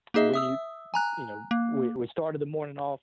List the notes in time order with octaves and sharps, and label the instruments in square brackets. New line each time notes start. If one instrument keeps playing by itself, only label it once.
[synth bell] A#3 D#4 G#4 D#5 E5
E5 D#6 E6
G#5 A#5 F#6
A#3